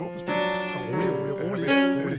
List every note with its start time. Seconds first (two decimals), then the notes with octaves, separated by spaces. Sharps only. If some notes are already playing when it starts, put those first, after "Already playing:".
Already playing: F3
0.27 F#3 D4
0.93 F#3
0.98 G3
1.68 C#4